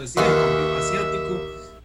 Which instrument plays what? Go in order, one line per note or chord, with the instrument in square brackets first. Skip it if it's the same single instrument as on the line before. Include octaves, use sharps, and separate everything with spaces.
[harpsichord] D#2 [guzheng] E3 F4 F#4 [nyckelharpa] E5